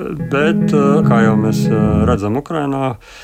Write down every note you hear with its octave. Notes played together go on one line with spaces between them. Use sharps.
E3
G#3
E3
G#3
C#3
E3
G#3
E3
E2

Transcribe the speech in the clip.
Bet, kā jau mēs redzam, Ukrainā